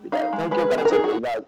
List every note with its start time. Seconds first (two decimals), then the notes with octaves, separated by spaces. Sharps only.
0.12 D#4 F5
0.33 G#3
0.51 G#3 B4
0.72 B3
0.78 G#4
0.85 A#4
0.91 D#4 G#4
1.04 F#4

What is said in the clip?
みたいな。東京からちょっと今、